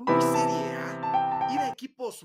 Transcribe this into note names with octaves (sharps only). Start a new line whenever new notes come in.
C3 E3 B3 E4 B5
A5
A5
G5
A5
G5
G5